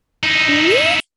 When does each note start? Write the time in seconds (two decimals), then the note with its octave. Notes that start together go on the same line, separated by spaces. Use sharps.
0.23 D#4 E4